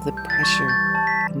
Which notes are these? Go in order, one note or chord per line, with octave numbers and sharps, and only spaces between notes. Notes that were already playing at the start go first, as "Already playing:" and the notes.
Already playing: A5
G6
A6
C#6
G6 A6
A5
B6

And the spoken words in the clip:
the pressure and